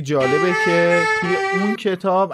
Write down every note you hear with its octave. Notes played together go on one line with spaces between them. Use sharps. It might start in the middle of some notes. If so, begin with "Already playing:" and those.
G4
A4
A4
G4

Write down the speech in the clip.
جالبه که توی اون کتاب